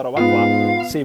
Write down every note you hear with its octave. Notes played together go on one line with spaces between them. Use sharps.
G#2 B3 F4 F5